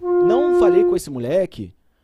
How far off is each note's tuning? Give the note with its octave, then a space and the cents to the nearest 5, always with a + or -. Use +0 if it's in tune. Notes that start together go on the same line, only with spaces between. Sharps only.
F4 +20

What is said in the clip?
não falei com esse moleque